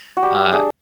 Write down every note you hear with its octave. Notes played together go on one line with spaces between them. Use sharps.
F#4
G3 G4
D4 G#4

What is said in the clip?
uh,